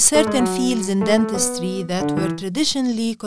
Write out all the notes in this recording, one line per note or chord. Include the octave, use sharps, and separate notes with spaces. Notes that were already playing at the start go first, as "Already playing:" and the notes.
A3
G#3
F#3
A3
A3
B3
D3
E3